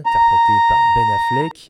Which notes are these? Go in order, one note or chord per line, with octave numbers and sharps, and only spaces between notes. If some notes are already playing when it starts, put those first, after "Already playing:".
A#5